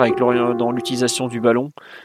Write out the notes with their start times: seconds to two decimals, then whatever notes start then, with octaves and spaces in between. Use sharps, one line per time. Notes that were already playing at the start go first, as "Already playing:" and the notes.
Already playing: G4 G#4
0.09 F#4
0.33 F4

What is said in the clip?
avec dans l'utilisation du ballon,